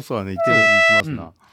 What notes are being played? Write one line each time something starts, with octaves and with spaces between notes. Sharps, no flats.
E5